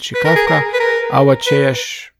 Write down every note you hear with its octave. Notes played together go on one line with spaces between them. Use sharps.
B4
A#4
G#4
A#4
B4
A#4
B4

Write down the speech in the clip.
și Kafka au aceeași